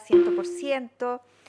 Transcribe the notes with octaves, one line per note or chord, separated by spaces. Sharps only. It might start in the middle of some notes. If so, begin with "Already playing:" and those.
F4